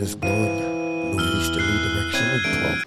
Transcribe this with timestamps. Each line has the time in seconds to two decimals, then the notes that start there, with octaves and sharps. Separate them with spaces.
0.01 G#2
0.23 E3 B4 C5 F5 D#7
1.18 E2 E6 F6 G7
1.59 F#6 C7
2.14 C4 E4 C#5 G#6 D#7
2.44 C2 E3 A3 D4 D7